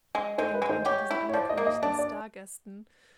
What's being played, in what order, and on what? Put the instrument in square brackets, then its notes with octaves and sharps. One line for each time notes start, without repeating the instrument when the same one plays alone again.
[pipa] G#3
[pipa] G#3 [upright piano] C5
[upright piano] B4
[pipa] G#3
[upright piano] C5
[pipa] G4 [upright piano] C#5
[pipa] E4
[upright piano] C#5
[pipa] F3 [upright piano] D5
[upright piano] D#5
[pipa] A#3
[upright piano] D#5
[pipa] D4 [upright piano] D5
[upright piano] D5